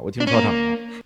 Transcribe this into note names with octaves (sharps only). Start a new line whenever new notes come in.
D4
C#4
A#3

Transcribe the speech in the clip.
我听操场啊，